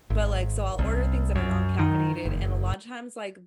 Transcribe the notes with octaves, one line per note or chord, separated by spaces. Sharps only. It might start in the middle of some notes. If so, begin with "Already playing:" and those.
G#1
C2
F#2
D#3
F#1